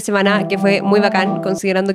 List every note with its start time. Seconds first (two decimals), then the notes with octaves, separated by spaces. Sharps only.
0.20 G3
0.35 E3
0.50 G3
0.61 G3
0.65 E3
0.76 E3
0.80 G3
0.95 A3
1.11 G3
1.27 E3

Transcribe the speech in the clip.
semana que fue muy bacán, considerando